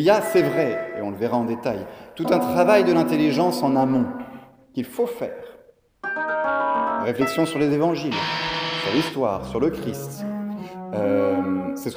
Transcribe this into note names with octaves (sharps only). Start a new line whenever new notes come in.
E5
B3 E4 C#5
G4
D#4
A#4
C#4
B5
A#3
E5
E5
D#3 E3
C2
C#3
G#3
F#3
C#4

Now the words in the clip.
y a, c'est vrai, et on le verra en détail, tout un travail de l'intelligence en amont qu'il faut faire. Réflexion sur les évangiles, sur l'histoire, sur le Christ. Euh, c'est ce